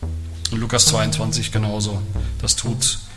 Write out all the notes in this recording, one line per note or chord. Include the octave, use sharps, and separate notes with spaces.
E2
D#3
A2
B1
C3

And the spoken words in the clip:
Und Lukas 22 genauso, das tut